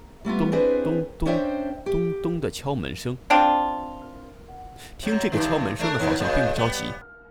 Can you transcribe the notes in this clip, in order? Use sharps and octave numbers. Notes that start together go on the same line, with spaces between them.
G3 A3 B3 F4
C4 D4 E4 G#4 B4 C5
C#4 D4 C5 E5 G5
G4
C4 D4 F4
C3 F#3
G2 C3 D#3
A3 D4 A#4
D#3 B3 C#4
A#2 C#3 B3
G3 B3